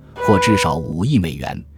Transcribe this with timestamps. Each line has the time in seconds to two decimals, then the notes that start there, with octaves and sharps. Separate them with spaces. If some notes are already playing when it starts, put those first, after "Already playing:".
0.18 B4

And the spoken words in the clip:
或至少五亿美元，